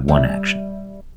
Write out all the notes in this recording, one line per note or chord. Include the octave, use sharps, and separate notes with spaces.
G3 D5 E5